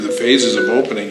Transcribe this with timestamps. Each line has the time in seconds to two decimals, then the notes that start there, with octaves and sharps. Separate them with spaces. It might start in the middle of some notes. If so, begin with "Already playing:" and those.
0.09 B4
0.25 F#4
0.42 B4
0.57 F#4 F#6